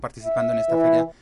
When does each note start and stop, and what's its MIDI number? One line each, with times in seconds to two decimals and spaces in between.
0.23 1.06 76
0.70 1.01 52